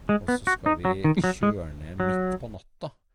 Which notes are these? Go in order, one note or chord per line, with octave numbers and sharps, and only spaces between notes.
G#3
B3
F#4
D#4
F#3
D#3
F#3
G#3
F#3